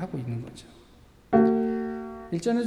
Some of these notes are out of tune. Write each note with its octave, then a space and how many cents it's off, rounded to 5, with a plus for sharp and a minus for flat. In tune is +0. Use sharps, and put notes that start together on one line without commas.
A#3 -45 F#4 +35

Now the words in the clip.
하고 있는 거죠. 일전에